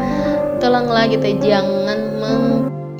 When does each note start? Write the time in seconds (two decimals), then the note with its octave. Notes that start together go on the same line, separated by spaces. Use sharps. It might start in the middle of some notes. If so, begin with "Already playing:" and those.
Already playing: B3 C#4
0.10 D4
0.18 C#4
0.25 D4
0.97 C4
1.41 C#4
2.28 C4
2.40 C#4
2.50 C#4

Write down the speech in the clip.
Tolonglah gitu jangan meng,